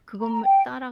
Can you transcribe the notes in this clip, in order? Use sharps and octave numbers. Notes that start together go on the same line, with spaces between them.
A#5
A#5
G5